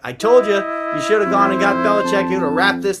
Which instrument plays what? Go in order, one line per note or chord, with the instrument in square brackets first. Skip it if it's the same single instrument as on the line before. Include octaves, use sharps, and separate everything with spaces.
[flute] E4 [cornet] D#5
[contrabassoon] F2 [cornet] C5
[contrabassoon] F2 [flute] A5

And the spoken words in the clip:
I told you, you should have gone and got Belichick here to wrap this